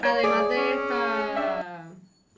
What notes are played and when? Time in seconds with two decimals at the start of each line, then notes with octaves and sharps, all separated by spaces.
0.05 C#5
0.24 G#4 D5
0.57 C#4
1.36 D4 E5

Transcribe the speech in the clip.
Además de esta.